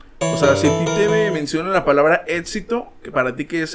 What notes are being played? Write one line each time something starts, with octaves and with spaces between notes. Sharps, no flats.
E3 C#5
G2 A#4
E3 A4
E3 A#4
E3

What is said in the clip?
O sea, si a ti te menciona la palabra éxito, que para ti, ¿qué es